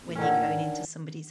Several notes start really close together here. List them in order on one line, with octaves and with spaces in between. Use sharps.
C#4 D#3 D3